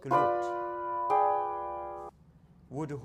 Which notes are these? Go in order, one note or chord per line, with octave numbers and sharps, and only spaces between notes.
F4 B4 D5 B5
G#4 D5 G5